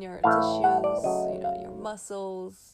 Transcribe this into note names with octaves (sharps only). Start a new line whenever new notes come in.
A2 E3 A3 F5
F#5
D5
C#3 F#3 A3 D#5
F5